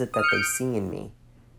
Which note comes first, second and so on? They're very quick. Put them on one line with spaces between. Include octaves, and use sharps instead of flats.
D#6 F6 C#7 G6 D7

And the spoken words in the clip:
it that they see in me